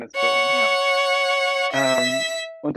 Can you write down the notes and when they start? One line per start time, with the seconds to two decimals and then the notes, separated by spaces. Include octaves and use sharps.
0.16 C#5 F#5
1.73 E5 B6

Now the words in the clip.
ist für uns. Ja. Ähm, und